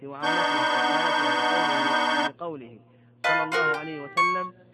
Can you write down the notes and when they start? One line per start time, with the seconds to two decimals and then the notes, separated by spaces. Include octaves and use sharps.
0.23 B3 D4 D#4 C#6 G6
3.24 F4 B4 D#5 A5
3.52 F4 F#4 A#4
3.74 G4
4.17 C#6